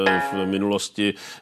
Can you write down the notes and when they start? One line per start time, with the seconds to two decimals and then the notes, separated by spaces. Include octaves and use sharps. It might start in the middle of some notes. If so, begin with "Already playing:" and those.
0.06 C#3